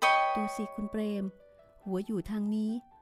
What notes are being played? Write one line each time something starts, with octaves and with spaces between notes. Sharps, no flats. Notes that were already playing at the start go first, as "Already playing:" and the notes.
C#5 D#5 G5 B5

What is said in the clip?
ดูสิคุณเปรมหัวอยู่ทางนี้